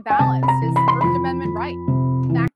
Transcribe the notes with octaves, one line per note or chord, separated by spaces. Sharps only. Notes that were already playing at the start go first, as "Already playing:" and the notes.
G#5
C3 A5
B5
A#5
E3
B5
C6
F2 B5
F2
C3
E3